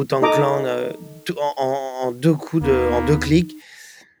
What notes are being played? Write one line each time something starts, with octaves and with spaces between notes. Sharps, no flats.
D#4 A4 D#5 A#5 D6
D#2 A#3 B3 D#4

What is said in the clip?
Wu-Tang Clan, tout en en 2 coups de en 2 clics.